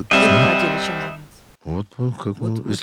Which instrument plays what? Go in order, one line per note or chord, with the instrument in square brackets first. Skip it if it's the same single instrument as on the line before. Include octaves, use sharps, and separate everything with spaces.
[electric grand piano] C2 G3 C4 [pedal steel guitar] D#5 E5